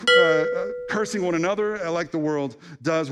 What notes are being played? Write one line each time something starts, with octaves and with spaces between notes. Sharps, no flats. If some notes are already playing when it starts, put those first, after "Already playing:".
B4 F6 B6 F#7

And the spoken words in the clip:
uh, uh, cursing one another like the world does.